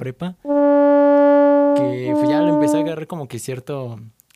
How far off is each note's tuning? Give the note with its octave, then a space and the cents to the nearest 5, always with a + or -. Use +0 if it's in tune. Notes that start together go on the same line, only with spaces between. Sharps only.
D4 -40
D4 +30